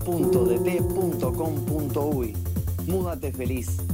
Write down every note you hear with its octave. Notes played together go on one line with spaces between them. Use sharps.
F3 F#3